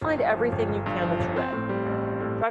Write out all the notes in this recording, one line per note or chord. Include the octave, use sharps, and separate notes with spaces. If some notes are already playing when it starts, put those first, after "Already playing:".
G1
G2
F3
G1
G1
G2
F3
G1
C4
A2
G3
A1
C4
A2